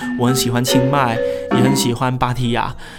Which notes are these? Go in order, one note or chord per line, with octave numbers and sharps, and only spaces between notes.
B3
A3 G4
C4 C#4 F#4 G#4 B4 C#5
B4 C#5
G3 G#3 C4 D#4 E4 G4
C#4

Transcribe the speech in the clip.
我很喜欢清迈，也很喜欢芭提雅。